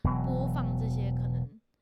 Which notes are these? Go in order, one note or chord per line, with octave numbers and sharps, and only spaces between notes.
E1 B2 E3 F#3